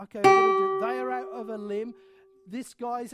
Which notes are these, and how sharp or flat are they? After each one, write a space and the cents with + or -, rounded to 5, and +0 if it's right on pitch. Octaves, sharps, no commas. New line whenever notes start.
G4 -30